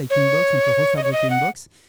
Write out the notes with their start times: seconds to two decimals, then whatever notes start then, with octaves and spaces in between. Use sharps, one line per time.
0.10 C#5
0.96 D#5
1.04 C#5
1.13 D#5
1.30 F#5